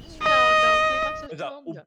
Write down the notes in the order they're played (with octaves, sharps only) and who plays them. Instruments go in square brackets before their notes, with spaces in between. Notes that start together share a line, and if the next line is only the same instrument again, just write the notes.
[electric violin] D#5